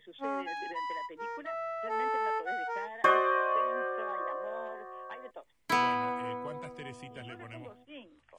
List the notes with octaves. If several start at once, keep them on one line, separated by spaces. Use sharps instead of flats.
C#4
G#5
B5
A#4
E5
A4
F#5
A#4
F#4 C5 D5 D#5
B3 E4